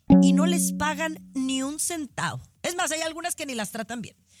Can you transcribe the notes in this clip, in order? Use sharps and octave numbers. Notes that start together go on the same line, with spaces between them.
F#3 C#4